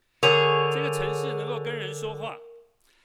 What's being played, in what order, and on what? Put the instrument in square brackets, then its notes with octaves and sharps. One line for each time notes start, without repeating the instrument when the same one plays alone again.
[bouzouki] D3 G#4 C#5 [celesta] A#4 F7